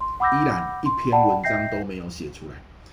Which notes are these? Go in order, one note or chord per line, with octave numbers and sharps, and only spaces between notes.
C6
F#5 B5 D6 E6 G6 A#6
C6
D5 F#5 G5 A5 B5
D#5 E5 G5 G6 A#6 C7